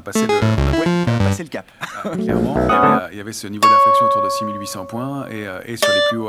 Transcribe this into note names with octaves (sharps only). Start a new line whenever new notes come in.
A3
G#4
A2
C#2
E4
F3
A#2
G2
F#3 A3
A#1
B1 E5
B3 C#4 F#5 D#6
D3 A3 C4 A4
C#5
D5